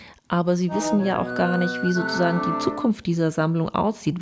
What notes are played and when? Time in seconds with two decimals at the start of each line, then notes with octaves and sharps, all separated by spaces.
0.69 E3 D#4
0.97 B2 C#5
1.26 F#6
1.95 C3 A3
2.35 D4